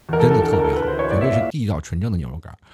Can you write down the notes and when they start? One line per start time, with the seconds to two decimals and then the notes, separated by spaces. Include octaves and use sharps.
0.09 E2 A#4
0.20 A4
0.25 E3
0.31 A4
0.42 D3 A4
0.53 A#4
0.59 D2
0.64 A4
0.75 D2 B4
0.88 E3 C5
0.99 C#5
1.10 A#2 D5
1.21 E5
1.33 F5